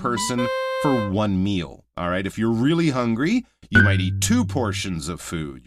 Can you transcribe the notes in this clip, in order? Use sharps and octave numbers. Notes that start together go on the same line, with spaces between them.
B5
C5
G2 F#6 G6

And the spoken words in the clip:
person for one meal. All right. If you're really hungry, you might eat two portions of food.